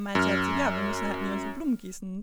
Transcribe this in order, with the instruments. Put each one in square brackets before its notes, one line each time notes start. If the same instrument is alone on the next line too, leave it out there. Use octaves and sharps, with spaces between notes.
[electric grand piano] F#2 F6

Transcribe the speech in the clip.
meinte halt so, ja, wir müssen halt nie unsere Blumen gießen.